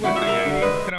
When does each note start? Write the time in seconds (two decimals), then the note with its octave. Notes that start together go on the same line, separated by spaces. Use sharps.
0.04 E4 F#4
0.16 F3 E5
0.29 A#4
0.45 D3
0.62 G#3 B4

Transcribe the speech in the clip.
que era